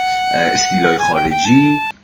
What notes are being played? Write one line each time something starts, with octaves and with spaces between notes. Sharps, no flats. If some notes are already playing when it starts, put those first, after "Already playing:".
Already playing: F#5
G#5
G5
G5
A5